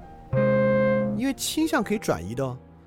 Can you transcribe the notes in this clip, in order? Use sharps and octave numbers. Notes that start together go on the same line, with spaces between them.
C3 G#3 C5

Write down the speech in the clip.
因为倾向可以转移的，哦。